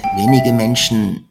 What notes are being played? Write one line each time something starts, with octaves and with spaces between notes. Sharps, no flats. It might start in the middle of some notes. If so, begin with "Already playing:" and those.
G5
E5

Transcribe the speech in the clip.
Wenige Menschen,